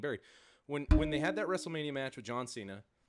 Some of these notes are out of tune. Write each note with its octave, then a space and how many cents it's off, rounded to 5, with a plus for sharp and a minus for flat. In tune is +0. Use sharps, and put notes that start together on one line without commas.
D#4 -30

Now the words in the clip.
buried. When when they had that WrestleMania match with John Cena,